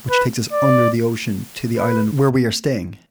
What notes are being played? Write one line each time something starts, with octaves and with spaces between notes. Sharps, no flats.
B4
D5
B4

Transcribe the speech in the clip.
which takes us under the ocean to the island where we are staying.